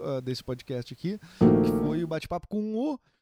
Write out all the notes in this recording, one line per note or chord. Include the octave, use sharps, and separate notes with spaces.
A#1 D#3 A3 A#3 F#4